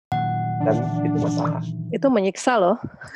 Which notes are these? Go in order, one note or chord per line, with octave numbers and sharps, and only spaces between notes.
A#2 D#3 F#3 F#5
D3 E3 D4